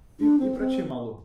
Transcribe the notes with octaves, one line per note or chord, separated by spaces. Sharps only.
D4
C4
C4